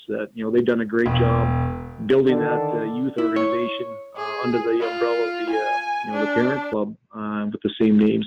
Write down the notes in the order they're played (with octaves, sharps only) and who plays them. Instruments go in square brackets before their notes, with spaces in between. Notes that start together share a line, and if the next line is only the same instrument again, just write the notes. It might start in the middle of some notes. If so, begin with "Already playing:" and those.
[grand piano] E1
[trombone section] D3 D#3 D4 A4
[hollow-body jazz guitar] E4
C#5
[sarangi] G#4
F4
G#5
D4